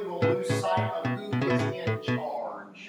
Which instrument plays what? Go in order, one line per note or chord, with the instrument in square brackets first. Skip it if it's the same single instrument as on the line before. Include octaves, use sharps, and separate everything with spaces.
[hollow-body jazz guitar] A2 C#3 [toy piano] B4
[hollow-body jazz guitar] A2 C#3
[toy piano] E5 C#6
[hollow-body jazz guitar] A2
[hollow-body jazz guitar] B2 [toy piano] C#4
[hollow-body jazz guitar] B2
C#3
[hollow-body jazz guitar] B2 [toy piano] F#4 B4 E5 B5
[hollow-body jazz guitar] A2 C#3
[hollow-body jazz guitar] A2 [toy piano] A4
[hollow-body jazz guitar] B2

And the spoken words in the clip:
we'll lose sight of who is in charge.